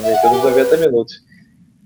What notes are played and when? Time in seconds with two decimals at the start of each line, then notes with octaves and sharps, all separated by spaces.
0.03 E5
0.13 F#5
0.22 G#5
0.32 G4
0.42 B4